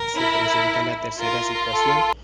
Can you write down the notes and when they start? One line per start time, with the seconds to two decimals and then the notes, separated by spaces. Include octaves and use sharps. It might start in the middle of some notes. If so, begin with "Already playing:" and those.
Already playing: A#4
0.15 E4
1.21 F4 A#4
1.74 A4